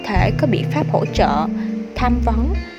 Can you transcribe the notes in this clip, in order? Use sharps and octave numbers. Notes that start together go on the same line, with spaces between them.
B2 D#3
G3 A3
C2 A#3